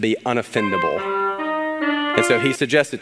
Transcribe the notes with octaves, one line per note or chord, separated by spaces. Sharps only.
C5
G3
D#4
D4
F4